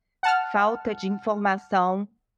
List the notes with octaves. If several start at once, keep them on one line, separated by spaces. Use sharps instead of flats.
F#5 A5 F6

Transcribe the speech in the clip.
falta de informação